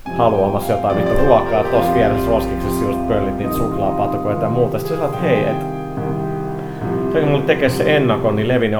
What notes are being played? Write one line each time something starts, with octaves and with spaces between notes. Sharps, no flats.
F2 C3 F3 G#5
G#5
G5
F5
F2 C3 F3 D5
D5
C5
A#4
G4
F2 C3 F3 F4
F2 C3 F3
C2 C3 D#3 D#4
F4
F4
D#4
C2 C3 D#3 F4
G4
G#4
C2 C3 D#3 G5
G#5
G5
C2 C3 D#3
C2 C3 F3
C2 C3 F3